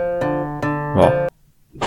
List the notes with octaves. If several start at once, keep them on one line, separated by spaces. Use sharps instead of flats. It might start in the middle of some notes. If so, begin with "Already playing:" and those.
Already playing: F3
D3
D3
F3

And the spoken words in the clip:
Ja.